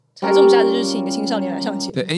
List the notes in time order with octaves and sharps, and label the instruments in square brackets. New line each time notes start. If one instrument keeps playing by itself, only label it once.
[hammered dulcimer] G3 C#4 F4 A#4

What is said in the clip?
还是我们下次就是请一个青少年来上节目对，。